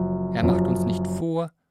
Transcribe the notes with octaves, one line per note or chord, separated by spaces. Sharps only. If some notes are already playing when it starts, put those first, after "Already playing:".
Already playing: F#1 F#2 F3
F#1 F#2 F3